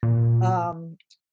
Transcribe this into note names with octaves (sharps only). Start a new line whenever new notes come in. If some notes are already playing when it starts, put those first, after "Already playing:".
A#2